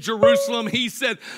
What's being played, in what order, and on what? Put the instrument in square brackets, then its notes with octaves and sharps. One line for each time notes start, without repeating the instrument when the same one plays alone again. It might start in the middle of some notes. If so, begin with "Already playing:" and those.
[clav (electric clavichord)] C#5